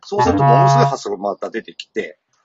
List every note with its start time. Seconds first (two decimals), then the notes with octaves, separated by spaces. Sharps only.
0.18 B2
0.25 F2
0.32 G2
0.39 C#3